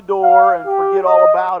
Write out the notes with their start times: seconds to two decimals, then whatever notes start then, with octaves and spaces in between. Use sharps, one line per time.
0.23 F5
0.67 G4
1.06 D#5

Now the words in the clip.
door and forget all about